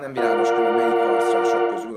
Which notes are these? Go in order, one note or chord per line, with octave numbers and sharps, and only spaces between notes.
F4 A#4 D5 F5 F#5